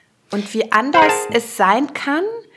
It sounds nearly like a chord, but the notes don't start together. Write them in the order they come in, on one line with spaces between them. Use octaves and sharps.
C5 F#5 G#4 A#4 A5